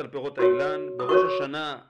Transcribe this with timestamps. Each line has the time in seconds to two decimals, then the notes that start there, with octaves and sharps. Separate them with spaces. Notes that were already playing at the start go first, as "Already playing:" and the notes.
0.39 F#4 A#4 C#5
1.00 D#6
1.09 F#4 A#4 C#5 C#6